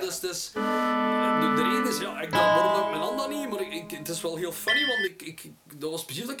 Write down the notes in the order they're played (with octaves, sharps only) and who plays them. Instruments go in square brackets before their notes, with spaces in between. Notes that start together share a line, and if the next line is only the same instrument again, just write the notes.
[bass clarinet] G#3 [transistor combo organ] B3 D4 [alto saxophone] A4
[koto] G#3 E4
[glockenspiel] A6 B6 G7